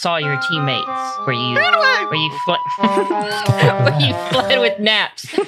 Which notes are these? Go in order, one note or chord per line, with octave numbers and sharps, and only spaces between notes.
C4 F6
C4 D#6
C4 D6
G#3
B5
G3 B5
G#3 G#5
G3 D#5
D#5
F5
F3 D#5
G3 D5
D#5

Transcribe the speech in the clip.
saw your teammates, where you where you fled where you fled with naps.